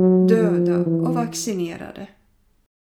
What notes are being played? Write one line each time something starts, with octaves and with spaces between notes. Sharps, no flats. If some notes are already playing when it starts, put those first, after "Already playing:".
Already playing: F#3
F3
E3